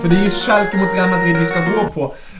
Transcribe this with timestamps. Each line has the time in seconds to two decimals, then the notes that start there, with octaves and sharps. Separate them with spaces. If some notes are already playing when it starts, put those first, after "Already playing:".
Already playing: A#3
0.10 F#3 F#4
0.26 F4
0.41 F#3 F#4
0.57 G#4
0.72 F#3 A#4
1.03 F#3 A#4
1.35 F#3 A#4
1.51 F#4
1.66 A#3 F4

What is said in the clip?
För det är ju Schalke mot Real Madrid vi ska gå på